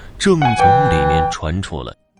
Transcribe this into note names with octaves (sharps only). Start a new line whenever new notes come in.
F#5 G#5
E3 G5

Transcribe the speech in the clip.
正从里面传出来，